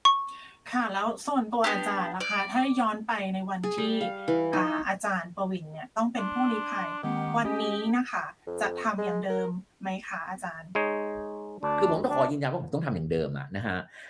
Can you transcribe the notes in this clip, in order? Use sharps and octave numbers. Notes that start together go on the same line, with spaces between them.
C#6
B3 D4 G4
D5
G#4
G3
F5
E3
D#4
D4 C6
D#3 G#3 A#3 C4 G4 F#5
C#4 G4 D#5 G#5
F2
G#3
A#4
G#3 D#4 C#5
D2 D4
D4